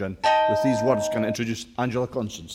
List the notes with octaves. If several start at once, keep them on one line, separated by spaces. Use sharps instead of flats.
D#4 D#5 G5 A5